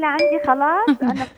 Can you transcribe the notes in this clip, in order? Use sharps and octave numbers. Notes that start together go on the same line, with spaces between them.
D5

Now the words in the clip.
لعندي خلاص أنا